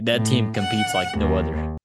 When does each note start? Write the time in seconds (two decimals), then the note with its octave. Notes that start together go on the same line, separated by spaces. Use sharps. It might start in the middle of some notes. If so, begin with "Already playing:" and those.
0.15 A2
0.57 F#5
1.17 D#2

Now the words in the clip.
That team competes like no other.